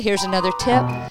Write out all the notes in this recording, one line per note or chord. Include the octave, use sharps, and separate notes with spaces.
G5 B5
C6 D#6
B4 A#5 D6
A4 G5 A#5 B5
B2
E1 F#4 D#7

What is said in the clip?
Here's another tip.